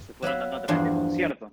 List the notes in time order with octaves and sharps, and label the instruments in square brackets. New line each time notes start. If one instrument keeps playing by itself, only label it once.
[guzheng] F#3 E5 F5 B5
E2 G2 F3 D4 C6